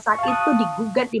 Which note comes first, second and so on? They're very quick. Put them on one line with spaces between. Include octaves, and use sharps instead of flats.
C#6 F5 A5 D#6 F#6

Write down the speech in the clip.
saat itu digugat di